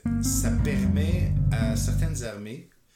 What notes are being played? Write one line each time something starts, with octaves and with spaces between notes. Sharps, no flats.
G1 A#3
C4
G1
A#3
G1 A#3
G3
F2
G1
C3
G1 A#3